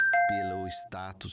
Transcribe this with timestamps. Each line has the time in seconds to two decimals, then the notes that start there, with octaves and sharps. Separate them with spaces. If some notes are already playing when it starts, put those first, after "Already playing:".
Already playing: G6
0.13 F5